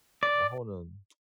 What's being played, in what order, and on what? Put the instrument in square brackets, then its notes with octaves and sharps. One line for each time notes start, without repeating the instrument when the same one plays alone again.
[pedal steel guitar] D5